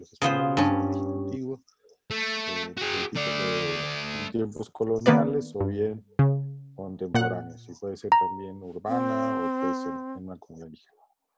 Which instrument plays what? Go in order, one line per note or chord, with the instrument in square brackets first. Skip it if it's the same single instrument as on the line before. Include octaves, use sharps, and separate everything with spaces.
[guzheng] C#3 B3 F4 C5
G2 C#4
[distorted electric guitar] A3
F#4 G#4
A3 D5
[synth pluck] D#3 A#3 B3 B4 D5
G2
C#3
A#2 F#5 F#6
[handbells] A#5
[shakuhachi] C4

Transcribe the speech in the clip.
los españoles o en México antiguo, eh, de tipo de, en tiempos coloniales o bien contemporáneos. Y puede ser también urbana o puede ser en una comunidad indígena.